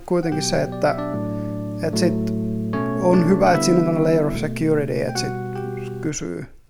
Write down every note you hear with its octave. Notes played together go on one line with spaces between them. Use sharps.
F#5
B2 F#3 B3 G4 G5
D5
E5
D4 D5
A2 F#3 A3
A2 F#3 A3
B2 A3 C#4 C#5
D4 D5
F#5
D3 G3 B3 E4 E5
B2 A3
G5
B2 G3 B3 F#4 F#5
G4 G5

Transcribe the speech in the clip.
kuitenkin se, että, että sit on hyvä, että siinä on layer of security, että sit kysyy.